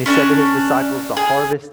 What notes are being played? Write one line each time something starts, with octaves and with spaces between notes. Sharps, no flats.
C#4 D4 A#5 C#6
G#4